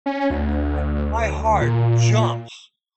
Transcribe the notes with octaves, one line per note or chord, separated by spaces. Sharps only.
C#4
D2
A#2